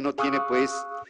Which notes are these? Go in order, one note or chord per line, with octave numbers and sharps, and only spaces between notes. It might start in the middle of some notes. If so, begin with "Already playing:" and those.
G#4 F5 C#6 D#6 E6 F#6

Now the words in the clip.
no tiene, pues,